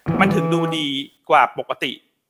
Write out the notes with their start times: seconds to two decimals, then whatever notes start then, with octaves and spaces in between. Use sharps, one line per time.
0.08 E3
0.14 A#3
0.19 G3
0.25 F3
0.30 E3